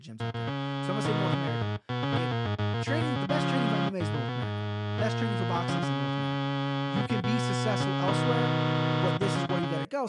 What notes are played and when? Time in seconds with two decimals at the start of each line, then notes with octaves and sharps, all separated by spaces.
0.20 A#2
0.34 A#2
0.47 C#3
1.04 B2 D#3
1.32 C#3
1.47 A#2
1.61 G#2
1.89 B2
2.03 C#3
2.12 A#2
2.16 B2
2.31 A#2
2.45 G#2
2.59 G#2
2.74 A#2
2.87 A#2
3.01 B2
3.16 C#3
3.29 C#3 F3
4.00 G#2
4.14 A#2
4.28 B2
4.42 G#2
4.98 A#2
5.55 B2
5.68 C#3 F3
5.82 C#3
6.96 B2
7.10 B2
7.24 B2
7.80 C#3
8.08 B2 D#3
9.21 B2 D#3
9.35 C#3 F3
9.49 C#3 F3
9.63 C#3